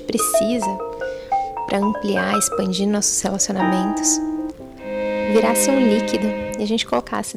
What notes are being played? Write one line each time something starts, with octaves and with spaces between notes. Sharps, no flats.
A4
E5
A#5
A#4
C5
G5
A#5
B5
D5
C#5
E6
A#4
D#4 E4 G5 G#5 A#5
G#3 D#4 C5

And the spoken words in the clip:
precisa para ampliar, expandir nossos relacionamentos, virasse um líquido e a gente colocasse